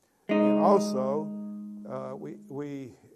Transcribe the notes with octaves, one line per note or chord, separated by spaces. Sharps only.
G#3 D#4